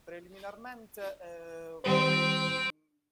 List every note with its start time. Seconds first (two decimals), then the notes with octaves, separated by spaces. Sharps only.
1.84 D#3 G3 C4 C5 G5